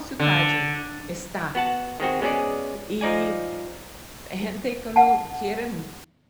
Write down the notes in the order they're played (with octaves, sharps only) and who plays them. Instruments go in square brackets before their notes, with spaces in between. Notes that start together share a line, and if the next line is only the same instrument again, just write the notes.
[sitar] D3
[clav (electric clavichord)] B3 F#4 F#5 A5
D#3 G#3 C4 F#4
G#3 B3 C#4 F#4 G#4 D5
F3 D#4 D5 G#5
[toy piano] F#5 A5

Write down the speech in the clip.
su calle está. Y gente que no quieren